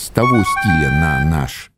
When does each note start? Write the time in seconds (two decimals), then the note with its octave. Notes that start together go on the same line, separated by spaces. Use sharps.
0.22 C#6
0.34 F#5
0.45 C#6
0.56 G5
0.68 G5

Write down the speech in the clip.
с того стиля на наш